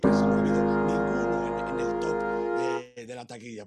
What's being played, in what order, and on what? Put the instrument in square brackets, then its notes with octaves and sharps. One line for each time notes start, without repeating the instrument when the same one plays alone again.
[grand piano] G#1 [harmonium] F4 G#4 A#4